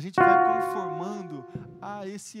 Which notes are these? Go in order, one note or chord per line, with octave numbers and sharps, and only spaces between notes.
F4 F#4